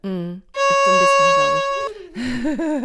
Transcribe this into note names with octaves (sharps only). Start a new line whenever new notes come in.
C#5